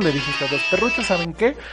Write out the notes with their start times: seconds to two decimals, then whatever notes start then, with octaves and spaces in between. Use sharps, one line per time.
0.02 B3
0.18 C#4
0.34 D#4
0.51 E4
1.01 G4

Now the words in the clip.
Le dije a estas dos perruchas, ¿saben qué?